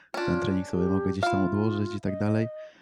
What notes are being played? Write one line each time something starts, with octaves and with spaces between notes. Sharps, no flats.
C#4 D4 F4
G4
E4 F4 F5
D#5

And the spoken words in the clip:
ten trening sobie mogę gdzieś tam odłożyć i tak dalej.